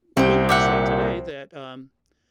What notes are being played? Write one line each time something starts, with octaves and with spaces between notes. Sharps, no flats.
C2 C4 G4 C5
A#2 G4 E5 F#5